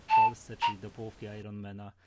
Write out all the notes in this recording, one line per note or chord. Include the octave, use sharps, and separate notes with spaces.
A5
A#5